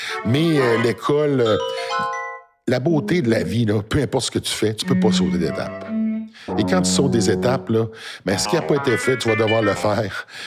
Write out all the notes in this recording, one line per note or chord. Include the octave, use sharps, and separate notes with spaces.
F#4 A4
F2 A3
G4
G3 G#3 B3 D#4 F4 G#4
A#2 B4 C#5 D#5 B5 C6
A#4 C5 D#6 E6
B5
F5
F5 G#5 C6 E6 F#6
B6
G#3
A#3
F#3
G2 E5
A3
F#2
F#2
G#2
D#2
C#3
B3
C#4
D4
D5
C4
F2